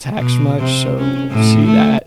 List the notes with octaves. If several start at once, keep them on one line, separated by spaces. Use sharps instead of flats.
B2
C3
C#4
A2
A3